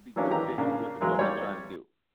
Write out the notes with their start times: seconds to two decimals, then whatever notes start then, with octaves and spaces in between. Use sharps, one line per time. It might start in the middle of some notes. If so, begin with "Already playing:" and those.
0.16 E3 F#3 A#3 C#4 D4
0.30 G#1 E3 G4 A#5
0.58 C#3 A#3 D4
1.01 E2 F#3 G#3 A#3
1.19 G3 C#5